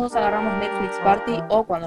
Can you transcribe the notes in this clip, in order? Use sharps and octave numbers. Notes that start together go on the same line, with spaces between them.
A#3 D4 G4 A#4
A3
G3
F3
E3